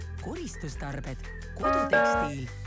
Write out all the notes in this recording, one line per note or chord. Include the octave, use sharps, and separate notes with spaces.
C#4 D#5
A#3 C#4 D5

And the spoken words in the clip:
koristustarbed, kodutekstiil.